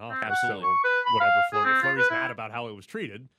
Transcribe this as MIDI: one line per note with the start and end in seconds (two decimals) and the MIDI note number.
0.11 0.23 60
0.30 0.51 78
0.63 0.84 85
0.84 1.00 71
1.06 1.20 83
1.20 1.44 77
1.53 1.61 68
1.65 1.79 60
1.82 1.92 65
1.98 2.07 71
2.10 2.27 64